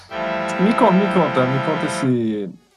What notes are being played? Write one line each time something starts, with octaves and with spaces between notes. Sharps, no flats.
E3 F3 G3 A3 E5 G5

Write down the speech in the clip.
me, me conta, me conta que